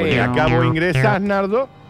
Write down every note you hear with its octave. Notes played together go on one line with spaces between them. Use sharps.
B2
C3
B2
C3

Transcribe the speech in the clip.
Bueno, y acá vos ingresás, Nardo,